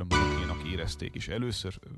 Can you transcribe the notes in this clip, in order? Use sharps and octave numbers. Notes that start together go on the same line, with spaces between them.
D2 B5 D6 F#6 C#7